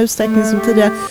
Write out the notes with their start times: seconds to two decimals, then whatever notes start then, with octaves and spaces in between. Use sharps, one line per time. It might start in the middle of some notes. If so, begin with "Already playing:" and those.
0.20 A3
0.57 G4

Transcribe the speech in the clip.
utsträckning som tidigare?